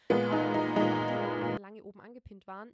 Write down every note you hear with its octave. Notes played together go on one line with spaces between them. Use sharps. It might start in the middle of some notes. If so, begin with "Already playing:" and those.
A#2 G#3 B3
D#4
D#4
A#2 G#3 D#4
A#2